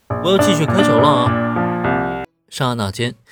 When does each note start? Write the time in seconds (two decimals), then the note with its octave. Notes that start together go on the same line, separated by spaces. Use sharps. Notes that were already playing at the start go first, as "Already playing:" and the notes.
0.10 A#1
0.39 A#1 D4
0.68 A#2
0.79 D4
0.98 A#1
1.26 A#2
1.56 F3
1.84 C2